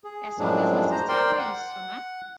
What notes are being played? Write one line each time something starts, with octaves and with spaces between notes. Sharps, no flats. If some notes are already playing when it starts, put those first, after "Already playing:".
G#4
F#2 A2 F3 F#3 G#3 D4
C5 A#5
A#4 C5 D5 G5 C6
F#5